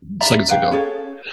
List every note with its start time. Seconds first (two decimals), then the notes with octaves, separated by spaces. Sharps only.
0.20 D5 E5 A#5 B5
0.49 B4 F5 G5
0.72 C#4 G#4 A4 C#5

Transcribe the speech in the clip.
seconds ago.